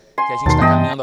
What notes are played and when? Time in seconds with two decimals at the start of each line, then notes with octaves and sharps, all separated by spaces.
0.18 G#5 C6
0.46 D#2 B2 D#3 A5 C6
0.61 G2 E3 B3 D#5 G5 A5